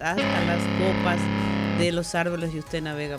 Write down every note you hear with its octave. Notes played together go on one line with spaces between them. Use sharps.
G#2 C#4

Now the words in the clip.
hasta las copas de los árboles y usted navega